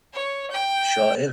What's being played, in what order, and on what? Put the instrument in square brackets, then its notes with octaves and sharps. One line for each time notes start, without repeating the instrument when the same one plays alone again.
[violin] C#5
G5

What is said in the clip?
شاعر